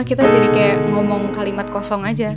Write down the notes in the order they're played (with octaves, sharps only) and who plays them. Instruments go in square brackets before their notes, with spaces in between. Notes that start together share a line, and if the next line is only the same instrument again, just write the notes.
[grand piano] B2 G#3 D#4 A4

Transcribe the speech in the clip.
kita jadi kayak ngomong kalimat kosong aja